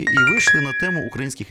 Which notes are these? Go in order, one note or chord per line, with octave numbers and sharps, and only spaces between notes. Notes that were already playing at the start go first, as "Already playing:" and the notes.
A#6
F6
D7
D7
G#6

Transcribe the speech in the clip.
і вийшли на тему українських